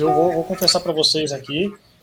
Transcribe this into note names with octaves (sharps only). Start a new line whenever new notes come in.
F#4 F#5